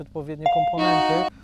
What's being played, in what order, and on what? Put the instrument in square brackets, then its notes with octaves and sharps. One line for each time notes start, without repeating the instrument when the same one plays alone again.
[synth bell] F5
[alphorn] D#4 [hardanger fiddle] F#4